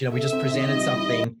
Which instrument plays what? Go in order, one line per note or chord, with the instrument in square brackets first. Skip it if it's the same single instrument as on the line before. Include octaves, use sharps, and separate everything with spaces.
[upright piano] A4 [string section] E5
[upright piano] C4
[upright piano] D#3 [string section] D#5
[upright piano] G3
E4